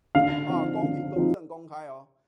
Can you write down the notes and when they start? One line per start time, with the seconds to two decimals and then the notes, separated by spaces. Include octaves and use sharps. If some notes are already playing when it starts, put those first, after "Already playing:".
0.15 D3 F5
0.49 F3 C4 D#4
0.83 D3
1.16 F3 C4 D#4